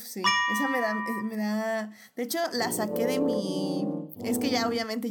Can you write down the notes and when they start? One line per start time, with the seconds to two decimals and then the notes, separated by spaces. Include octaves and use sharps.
0.24 B5 D6 A#6 D7
2.58 G2 A#2 F3 G#3 G4
2.88 G#2 F3 B3 A4 C5 D5
3.41 D#3 F3 G3 C#4 D4
4.17 F#2 A2 B3